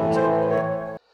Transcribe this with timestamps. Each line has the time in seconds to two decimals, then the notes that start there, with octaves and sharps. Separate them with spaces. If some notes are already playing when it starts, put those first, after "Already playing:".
Already playing: A2 E3
0.15 C5
0.50 C#5